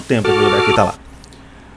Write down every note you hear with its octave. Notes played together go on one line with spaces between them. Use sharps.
F#4 A4 D6 F6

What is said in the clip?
templo, aquele lugar que tá lá.